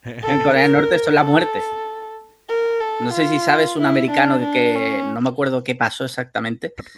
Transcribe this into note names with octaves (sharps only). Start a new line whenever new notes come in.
A4
A#4
A4
A#4
A4
F4
E4
D4
D4
C#4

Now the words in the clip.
Corea del Norte son la muerte. No sé si sabes un americano que, no me acuerdo qué pasó exactamente,